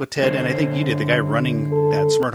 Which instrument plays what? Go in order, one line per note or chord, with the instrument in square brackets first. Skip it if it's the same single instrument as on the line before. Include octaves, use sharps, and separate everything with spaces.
[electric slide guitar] F#2 D3 C5
[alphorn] A4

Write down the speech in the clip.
with Ted, and I think you did, the guy running that Smart